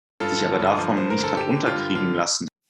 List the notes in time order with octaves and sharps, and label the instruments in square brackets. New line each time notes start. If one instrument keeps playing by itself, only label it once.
[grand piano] G2 F4 A4
D3
G2
F3
G2 C5
A#4
D3
A4
D3 G4
D3
F4
G2
D3 F4